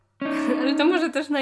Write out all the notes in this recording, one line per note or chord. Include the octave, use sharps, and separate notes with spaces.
C#4 D#4